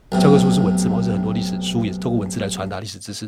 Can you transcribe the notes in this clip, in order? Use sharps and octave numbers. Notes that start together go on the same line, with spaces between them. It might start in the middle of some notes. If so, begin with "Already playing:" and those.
B1 A2 C3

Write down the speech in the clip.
教科书是文字嘛，或者很多历史书也是透过文字来传达历史知识。